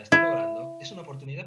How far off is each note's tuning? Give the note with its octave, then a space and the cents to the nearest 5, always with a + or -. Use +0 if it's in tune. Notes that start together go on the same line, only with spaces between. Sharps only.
E4 +20